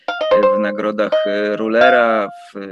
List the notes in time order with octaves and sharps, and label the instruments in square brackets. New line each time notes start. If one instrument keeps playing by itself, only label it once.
[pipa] F5
D#5
C5
C5
D#5
F5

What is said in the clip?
w nagrodach Rulera, w,